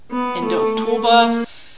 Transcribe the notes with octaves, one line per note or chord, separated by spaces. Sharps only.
B3
A3
A3
A#3